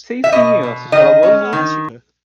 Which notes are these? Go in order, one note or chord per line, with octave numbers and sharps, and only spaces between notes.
E5
B2 D#5
B2
D#3 D#5
C#4
D#3